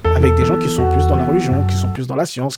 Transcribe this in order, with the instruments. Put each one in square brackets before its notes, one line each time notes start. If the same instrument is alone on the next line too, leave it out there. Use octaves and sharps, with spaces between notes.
[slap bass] E2 [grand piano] A4
[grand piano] A4
[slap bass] E3 B3 [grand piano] A4
[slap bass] E2 [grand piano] F#4
[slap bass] E3 B3
F#2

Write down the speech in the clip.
Avec des gens qui sont plus dans la religion, qui sont plus dans la science,